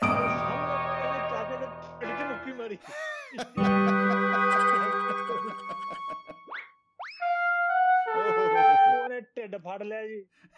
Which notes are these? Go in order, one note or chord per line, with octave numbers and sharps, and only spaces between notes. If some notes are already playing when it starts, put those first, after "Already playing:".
E1 G4 C#5 D#5 D#6 D7
E3 D4 F4
G3 G4 B4 C#6 D#6
F5
F#5
A4
G5